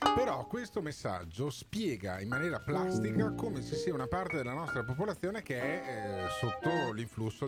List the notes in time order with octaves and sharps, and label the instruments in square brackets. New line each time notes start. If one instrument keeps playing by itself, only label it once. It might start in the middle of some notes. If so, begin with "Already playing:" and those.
[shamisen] D4 G4 G#4
[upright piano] F6
F#3
A2
A#1
A#4
C#7
F6
[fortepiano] G3 C#4 E4 [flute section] C5 G5
[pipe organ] D#5
[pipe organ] F3 A#5 [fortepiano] A#3 F5 [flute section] E4 D5 G6 [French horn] F4